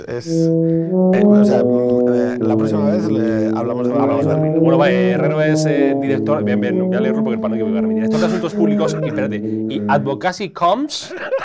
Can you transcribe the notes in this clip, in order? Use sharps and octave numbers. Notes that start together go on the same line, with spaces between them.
E3
F#3
G#3
B2
A2
G#2
A2
B2
C#3
D#3
E3
F#3
D#3
D#3
C#3
A2
G#2
F#3
A3
A3
A3
G#3
D#3
G#2
A2
G#2